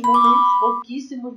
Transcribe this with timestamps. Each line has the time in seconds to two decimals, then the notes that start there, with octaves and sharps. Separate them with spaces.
0.04 B5
0.14 D6
0.25 B5